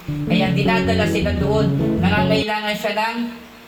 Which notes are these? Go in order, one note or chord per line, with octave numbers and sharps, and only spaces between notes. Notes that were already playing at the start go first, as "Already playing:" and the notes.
D3
A3 D4
C#3
F#3 C#4
F#2
E3 G#3
E2
C#3 G#3
C#3
E3 A3
F#2
C#3 F#3 C#4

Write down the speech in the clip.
Kaya dinadala sila doon. Nangangailangan siya ng